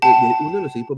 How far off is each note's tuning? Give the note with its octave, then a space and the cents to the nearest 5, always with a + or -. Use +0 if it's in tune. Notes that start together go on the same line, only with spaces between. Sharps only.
F#5 +45 A5 +0